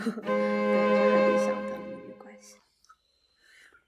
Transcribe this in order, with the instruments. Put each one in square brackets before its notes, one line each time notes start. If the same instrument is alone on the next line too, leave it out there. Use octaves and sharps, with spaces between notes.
[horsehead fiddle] G#3 C5